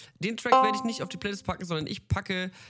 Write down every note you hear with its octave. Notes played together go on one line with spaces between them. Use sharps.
C4